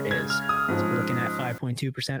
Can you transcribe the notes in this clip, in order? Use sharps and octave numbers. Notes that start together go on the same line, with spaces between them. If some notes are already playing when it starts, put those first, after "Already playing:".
Already playing: C#3 G#3 C#4
G#6
F6
D#6
G#2 F3 C#4